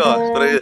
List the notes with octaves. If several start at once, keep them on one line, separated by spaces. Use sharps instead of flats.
A#3